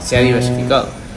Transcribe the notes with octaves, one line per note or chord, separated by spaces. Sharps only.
B2